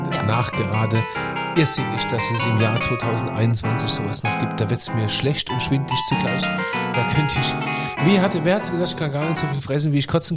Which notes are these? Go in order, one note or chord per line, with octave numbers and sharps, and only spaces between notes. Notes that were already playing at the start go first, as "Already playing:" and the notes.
Already playing: E2 C#3 F3
D5 E5
C#5 D#5
F#2 C#3 F3 A#3 C5 D5
B4 C#5
A4 B4
C3 E3 G3 C4 G#4 A#4
G#4 A#4
G4 A4
G2 D#3 G3 G4 A4
G#4 A#4
A#4 C5
C5
C3 D#3 F#3 B4 C#5
C#5 D#5
D5
C#5 D#5
C3 F3 A3 C#4
D#2 C#3 E3 G3 B3
A2 E3 G#3 C4 F#5 G#5
G#2 E3 G#3 C4
E2 B2 G3 B3 A5 B5
A5 B5
F#2 D#3 F#3 A3 G#5 A#5
D#5 F5
D#5 F5
A#4 C5
B2 F#3 A#3 A4 B4
G#4 A#4
G#4 A#4
D2 C3 D#3 F#4 G#4
A4
F#4 G#4
C2 A#2 F#3 A3 C4 E4 F#4
E2 B2 G3 B3
F#2 D#3 G#3 C#4 F4 G4
E4 F#4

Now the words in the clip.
Ja. nachgerade irrsinnig, dass es im Jahr 2021 sowas noch gibt. Da wird's mir schlecht und schwindlig zugleich. Da könnte ich, wie hatte, wer hat's gesagt, ich kann gar nicht so viel fressen, wie ich kotzen